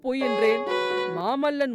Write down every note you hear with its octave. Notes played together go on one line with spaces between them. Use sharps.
G#4 C#5
C#5
F#4 B4
F#4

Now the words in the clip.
பொய் என்றேன்? மாமல்லன்